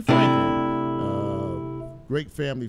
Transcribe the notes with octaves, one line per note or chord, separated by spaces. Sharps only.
C3 A3 D4 E4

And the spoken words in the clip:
Franklin, uh, great family